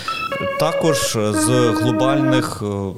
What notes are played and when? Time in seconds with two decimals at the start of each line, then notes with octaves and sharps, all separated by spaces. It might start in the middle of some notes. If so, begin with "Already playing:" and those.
0.08 E6
0.32 C#5
1.34 D#4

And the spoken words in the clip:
Також з глобальних